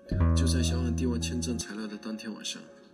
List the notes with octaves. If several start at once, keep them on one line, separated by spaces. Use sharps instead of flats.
F#2
E2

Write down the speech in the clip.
就在小安递完签证材料的当天晚上，